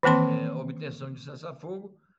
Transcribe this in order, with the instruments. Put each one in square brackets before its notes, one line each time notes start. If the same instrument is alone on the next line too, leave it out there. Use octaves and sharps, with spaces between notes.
[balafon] D#3 E3 A#3 C4 C6